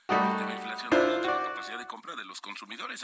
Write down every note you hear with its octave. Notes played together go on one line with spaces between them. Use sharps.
G3 A3 D#4 F#4
D4 E4 F4 C5
F#4 D5